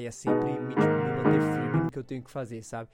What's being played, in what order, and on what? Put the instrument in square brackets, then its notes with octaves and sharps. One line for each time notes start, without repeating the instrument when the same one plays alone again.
[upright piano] B2 G#3 B3 D#4
G#2 D#3 A#3 D#4
G#2 D#3 A#3 D#4
E3